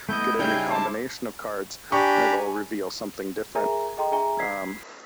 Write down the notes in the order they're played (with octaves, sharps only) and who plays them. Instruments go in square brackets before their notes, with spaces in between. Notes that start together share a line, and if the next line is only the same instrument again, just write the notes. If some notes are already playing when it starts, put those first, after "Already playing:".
[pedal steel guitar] A3 B3 D#5 [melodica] E4 E5 [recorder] G6
[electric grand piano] C#3 G3 D#4 [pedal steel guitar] C#4 G5 G#5 [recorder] G6
[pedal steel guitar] C5 D6 [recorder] A5
[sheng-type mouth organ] D4 A#5 B5 [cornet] G4 [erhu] G#5 [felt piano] C#6
[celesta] G#4 A#4 E5 G#5 A#5
G#4 A4 D#5 G5 A#5 C6
D4 G#4 E5 G#5 A#5 G7
G#6 B6 C7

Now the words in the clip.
get any combination of cards, and it'll reveal something different. Um,